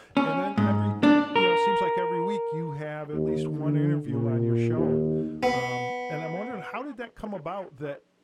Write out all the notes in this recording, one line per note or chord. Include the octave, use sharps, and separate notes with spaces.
C#4
G#2
D4
A#4
D#2
D3
A#2
D#2
B3